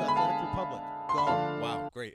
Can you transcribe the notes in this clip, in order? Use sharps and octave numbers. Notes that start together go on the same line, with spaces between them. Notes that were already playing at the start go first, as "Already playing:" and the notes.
Already playing: D3 G#3 B3 D4 E5 G#5
B5
F5 A5
C6
B5
D3 F3 A3 D4 F5 A5